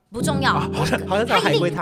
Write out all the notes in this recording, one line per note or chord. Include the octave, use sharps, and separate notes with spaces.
F2 D3 G3
D3 G#3 D#4 G#4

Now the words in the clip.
不重要，好像好像在海龟汤。